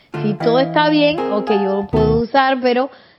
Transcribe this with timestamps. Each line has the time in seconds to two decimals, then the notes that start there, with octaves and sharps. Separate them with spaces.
0.14 D3 A3 F4
0.40 E3 E4 D#5 F5 G5
1.18 C4 G#4 A#4
1.47 G#4 F5 F#5 A5
1.93 D2 B2 D#3 B3 A4